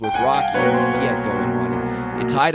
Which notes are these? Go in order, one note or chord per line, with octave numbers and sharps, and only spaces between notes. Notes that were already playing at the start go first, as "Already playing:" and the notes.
G5
C2 F#5 G#5
F5 G5
B2 F#3 A#3 B4 C#5
B4
C5
C2 B4
B2 F#3 A#3
C2
B2 F#3 A#3